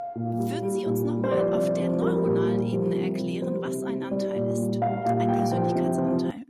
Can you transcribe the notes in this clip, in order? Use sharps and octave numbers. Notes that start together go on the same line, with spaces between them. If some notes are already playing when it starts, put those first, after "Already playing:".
Already playing: F5
A#2
G3
G3
A#2
G3
C5
F3 D5
C3
F3
G3 A#4
A#2
G3
F3
C3
F3
G3 C5
C3
G3
G3 D5
A#2
G3
G3 F5
A#2 F5
G3 G5
F3 G5
C3
F3